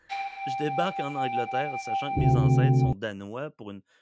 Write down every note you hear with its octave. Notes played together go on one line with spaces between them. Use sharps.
G5
D2 C3